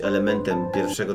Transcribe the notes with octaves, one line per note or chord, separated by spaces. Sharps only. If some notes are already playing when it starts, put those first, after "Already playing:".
D4 C5
B4
G#2
A5
D4 G#5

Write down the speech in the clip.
elementem pierwszego